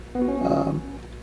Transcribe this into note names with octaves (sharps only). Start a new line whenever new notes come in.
B3
F#4
C#4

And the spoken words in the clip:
um,